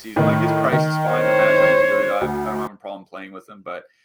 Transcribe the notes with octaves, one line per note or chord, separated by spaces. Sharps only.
A2 D#3
D#3
C5 C#5
D2